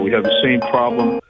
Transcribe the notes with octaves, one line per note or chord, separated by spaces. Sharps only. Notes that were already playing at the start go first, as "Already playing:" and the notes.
Already playing: A3 A#3
C#5
A5
A#3
C4 A5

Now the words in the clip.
We have the same problem